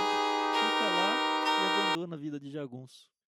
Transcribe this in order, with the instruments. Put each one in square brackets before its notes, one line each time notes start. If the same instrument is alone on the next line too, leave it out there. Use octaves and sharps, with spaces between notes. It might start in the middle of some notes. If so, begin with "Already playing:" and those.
Already playing: [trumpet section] D#4 G4 B4 [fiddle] G#4
[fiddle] A#4
A#4